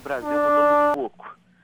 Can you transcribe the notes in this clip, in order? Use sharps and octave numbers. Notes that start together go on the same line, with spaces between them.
D4